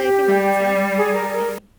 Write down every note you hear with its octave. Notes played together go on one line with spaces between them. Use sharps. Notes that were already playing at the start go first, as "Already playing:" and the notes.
Already playing: G4
G3
G#4
A#4
A#4